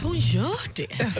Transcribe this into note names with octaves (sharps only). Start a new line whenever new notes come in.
G2
A#3
A#2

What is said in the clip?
hon gör det.